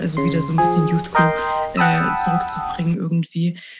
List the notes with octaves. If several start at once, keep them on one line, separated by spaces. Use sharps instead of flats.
C#3 C6
F3 G#4
A#4 D#5 G5 C6 G6
F#5 G5 A5 B5 D#6 E6